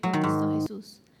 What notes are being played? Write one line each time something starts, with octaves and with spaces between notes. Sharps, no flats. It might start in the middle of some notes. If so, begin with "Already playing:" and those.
F#3
D#3
G#2